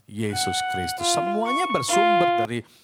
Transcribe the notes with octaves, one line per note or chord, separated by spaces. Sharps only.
F#5
F4
C#6
F4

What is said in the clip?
Yesus Kristus. Semuanya bersumber dari